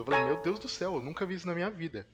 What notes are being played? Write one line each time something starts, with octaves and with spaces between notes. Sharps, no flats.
A4 C#5 G#5 A#5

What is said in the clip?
Eu falei, meu Deus do céu, eu nunca vi isso na minha vida.